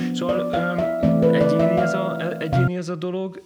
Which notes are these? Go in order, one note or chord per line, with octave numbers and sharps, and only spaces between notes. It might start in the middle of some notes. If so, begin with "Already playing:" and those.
Already playing: F3 B3 D4
D5
F5
E5
E3 A3 C4 D5
B4
D5
E5
F5
C3 F5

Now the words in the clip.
Szóval öm, egyéni, ez a, egyéni ez a dolog.